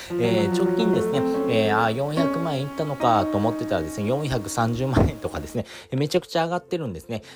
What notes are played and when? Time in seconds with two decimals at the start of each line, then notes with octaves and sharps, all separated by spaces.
0.10 F3
0.24 F#3
0.38 F#3
0.52 F3
0.66 F#3
0.79 F#3
0.93 A3
1.14 C4
1.34 C#4
2.17 C#4
3.00 D#4